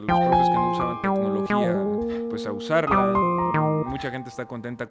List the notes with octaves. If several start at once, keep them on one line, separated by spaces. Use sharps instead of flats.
F3 G5
G#5
C6
D6
G3
G#3
F3
G3
G#3
A#3
D#6
G3 D6
C6
F3
A#5
D#3
G5